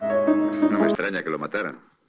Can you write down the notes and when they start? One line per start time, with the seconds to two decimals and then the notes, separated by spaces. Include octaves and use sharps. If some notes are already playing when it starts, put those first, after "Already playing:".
Already playing: G#2 D#5 E5
0.10 C#5
0.27 D#4
0.62 D#4
0.79 G#3 E4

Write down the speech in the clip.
No me extraña que lo mataran.